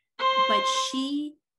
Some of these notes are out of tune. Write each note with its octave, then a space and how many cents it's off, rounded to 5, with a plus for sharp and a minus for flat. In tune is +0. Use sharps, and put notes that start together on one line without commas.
C5 +15 C6 +0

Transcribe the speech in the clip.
but she